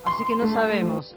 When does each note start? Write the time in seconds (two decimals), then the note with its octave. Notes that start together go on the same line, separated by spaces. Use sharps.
0.06 C6
0.42 A3
0.82 F3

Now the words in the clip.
Así que no sabemos.